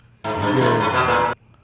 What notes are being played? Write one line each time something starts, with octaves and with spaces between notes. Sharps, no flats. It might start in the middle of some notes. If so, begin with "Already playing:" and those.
G#2
G2
G2
G#2
A2
B2
A#2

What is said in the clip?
가계부에